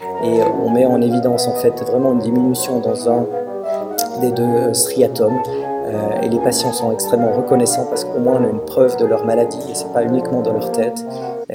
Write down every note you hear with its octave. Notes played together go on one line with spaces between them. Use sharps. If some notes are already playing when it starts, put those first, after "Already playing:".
F#2 A#5
E3 A#5
E3 A5
F#2
F#2 G#5
C#3
G5
C#3
F5
F#2
D#5
B3 E5
D#2
D#5
B3
C#5
B3
D#2 C5
F#3
D#2
F#3
C5
G3 C#5
B3
D#5
E3
F#5
G#2
B3 F5
G3
G3 E5
D#5
G#2
F#5
A#3 F5
F#3
F#5
A#3 G5
G#5
C#3
C#2
C#2
C#3
A#3
C#2 A5
C#3
C#3 G#5
C#2
F#3 D#5
A#3
G5
C#2
G#5
A#3
B3 A5
G#5
G2 A5
A#5
G3
A5
D3
F5
B3 F#5
G3
F#5
D3
F5
D3
F#3 B4
D#3
A#4
B3
A4
D#3
D#2
B3
A#4
F#3
A4
G#4
D#3
D3
F#2
D3
F#2
D3
F3
D3
F3
A#3 G4
A#3
A#3
C3
A#3 F#4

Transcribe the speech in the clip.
et on met en évidence en fait vraiment une diminution dans un des deux striatomes euh, et les patients sont extrêmement reconnaissants parce qu'au moins on a une preuve de leur maladie et c'est pas uniquement dans leur tête.